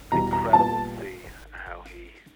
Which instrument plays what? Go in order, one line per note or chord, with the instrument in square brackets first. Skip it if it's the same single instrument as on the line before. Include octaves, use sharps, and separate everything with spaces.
[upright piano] E2 B2 G3 A#5
A#5
A#2 G3 B3 A5